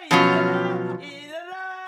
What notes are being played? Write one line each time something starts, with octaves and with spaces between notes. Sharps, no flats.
B2 F3 F#3 C#4 F4